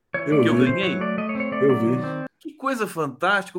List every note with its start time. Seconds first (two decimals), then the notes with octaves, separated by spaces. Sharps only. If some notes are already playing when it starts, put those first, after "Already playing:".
0.14 E3 C#5
0.31 A3 D5
0.49 E3 C#5
0.66 E3 C5
0.83 F#3 C#5
1.01 A3 D5
1.18 A3 D#5
1.29 C#5
1.35 C4
1.40 C#5
1.52 A3 D5
1.69 F#3 D5
1.86 D#3
2.04 C4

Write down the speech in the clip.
Eu que vi. eu ganhei? Eu vi. Que coisa fantástica.